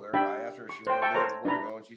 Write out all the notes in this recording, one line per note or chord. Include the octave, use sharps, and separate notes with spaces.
D4 G4 E5 G5 B5
C#6
C5 G5
E5 G5 A5 C#6
A4 C5 C#5 A#5
D4 E4 B4 A#5 B5